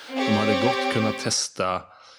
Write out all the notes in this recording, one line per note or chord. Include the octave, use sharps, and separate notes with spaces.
C4 G4 C#5